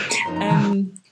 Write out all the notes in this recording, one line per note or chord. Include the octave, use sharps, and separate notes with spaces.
A#5
F#2 F3 A#3 D#4 C6
A#5
A5